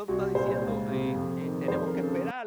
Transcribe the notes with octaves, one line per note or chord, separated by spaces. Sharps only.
C2 F#4
A#2 C5
C5
C#2
C3
F2
D#3
F2 C5
A#4
C#3
A4